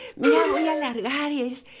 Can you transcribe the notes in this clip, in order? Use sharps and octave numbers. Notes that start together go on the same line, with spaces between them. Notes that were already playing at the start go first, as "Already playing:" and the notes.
A#4
A4
G4
F5
D5